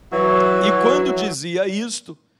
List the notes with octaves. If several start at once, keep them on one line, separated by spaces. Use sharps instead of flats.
E3 F#3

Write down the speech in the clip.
E quando dizia isto,